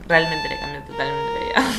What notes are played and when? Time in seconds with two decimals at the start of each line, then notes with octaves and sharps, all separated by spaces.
0.11 A5
0.92 A#4